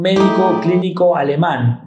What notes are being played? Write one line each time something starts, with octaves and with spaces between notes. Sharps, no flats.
A3 D#4 E4 G4 G#4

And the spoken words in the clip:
médico clínico alemán.